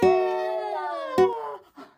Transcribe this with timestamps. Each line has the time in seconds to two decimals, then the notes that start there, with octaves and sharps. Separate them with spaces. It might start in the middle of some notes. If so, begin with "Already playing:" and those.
0.02 F#4
1.18 F#4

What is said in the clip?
哪！